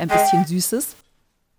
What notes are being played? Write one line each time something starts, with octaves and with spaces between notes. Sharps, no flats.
G#3 G5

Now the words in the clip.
ein bisschen Süßes.